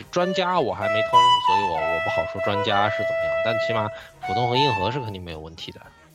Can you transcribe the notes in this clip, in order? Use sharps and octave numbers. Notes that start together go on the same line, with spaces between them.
D5
E5
B5
B5
A5
F#5
E5
E5
B4
D5
E5
F#5
A5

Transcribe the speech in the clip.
专家我还没通，所以我我不好说专家是怎么样。但起码普通和硬核是肯定没有问题的。